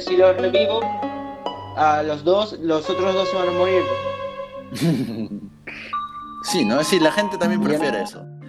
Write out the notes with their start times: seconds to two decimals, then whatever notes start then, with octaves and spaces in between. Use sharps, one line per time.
0.07 F#4
0.38 B3
0.54 D5
0.82 G#3
1.02 C#4
1.46 B5
2.84 C5 C#5
5.93 D6
6.48 G#5
6.60 D#7
6.78 C6
7.02 A#5
7.43 G#3
7.80 G#5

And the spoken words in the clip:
si los revivo, a los dos, los otros dos se van a morir. Sí, ¿no? Sí, la gente también prefiere eso.